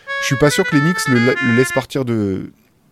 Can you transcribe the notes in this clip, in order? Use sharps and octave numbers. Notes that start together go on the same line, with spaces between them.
C#5
C#5
A4
B4
B4
A4
A4
A4
G#4
F4
F4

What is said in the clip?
je suis pas sûr que les Knicks le, le laissent partir de,